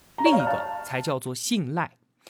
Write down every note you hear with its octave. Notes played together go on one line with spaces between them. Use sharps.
A#5
C#5
F5
F6
A5